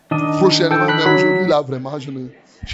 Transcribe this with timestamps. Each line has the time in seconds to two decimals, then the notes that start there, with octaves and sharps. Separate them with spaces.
0.11 D#3 D4 D#5
0.71 A4 G5
0.88 B5 F#6 B6
1.05 F#3 B6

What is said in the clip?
Prochainement, mais aujourd'hui, là, vraiment, je ne,